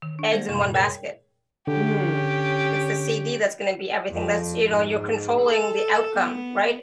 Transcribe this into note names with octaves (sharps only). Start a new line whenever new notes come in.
D#3
D4
G3 G#3 A#3 C5 D5
F#2 C3 G3 C#6
A#2
G#4 A#4 C#5 D5 G5
D3 C#4 G4
F2
G#2
A4
B3